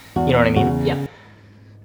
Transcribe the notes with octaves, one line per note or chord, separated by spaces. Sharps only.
E2 F#4
C#3 F#4